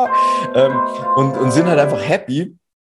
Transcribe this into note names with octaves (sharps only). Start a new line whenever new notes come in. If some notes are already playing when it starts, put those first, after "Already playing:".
B2 A3 C5
B4
B2 A3 C5
F4
C3 G3 B3 E4
D4
E4